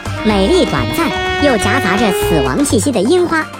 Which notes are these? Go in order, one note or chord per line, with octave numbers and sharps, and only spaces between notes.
D#4
F#4
F#4
G#4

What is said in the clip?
美丽短暂又夹杂着死亡气息的樱花，